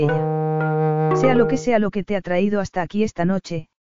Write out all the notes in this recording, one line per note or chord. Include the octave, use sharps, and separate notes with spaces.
D3
D#3 B4
A#4
F#4
G#4
A#4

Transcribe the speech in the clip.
ella. Sea lo que sea lo que te ha traído hasta aquí esta noche,